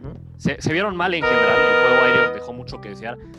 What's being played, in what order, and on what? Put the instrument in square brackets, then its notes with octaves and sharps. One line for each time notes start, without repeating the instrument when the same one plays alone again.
[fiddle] B3 D#5 [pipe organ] A#4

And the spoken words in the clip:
se, vieron mal en general, el juego aéreo dejó mucho que desear.